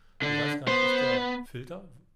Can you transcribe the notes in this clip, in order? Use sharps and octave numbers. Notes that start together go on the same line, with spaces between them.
D3 D4
B3 C5